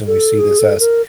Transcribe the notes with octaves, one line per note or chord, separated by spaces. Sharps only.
A4
G#4
A4
A#4